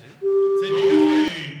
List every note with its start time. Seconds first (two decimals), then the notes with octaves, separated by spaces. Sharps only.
0.23 G4
0.90 D#4